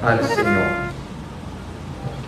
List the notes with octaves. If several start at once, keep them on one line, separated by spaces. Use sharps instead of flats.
C#4
A#4
G#4
F4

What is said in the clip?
al Señor.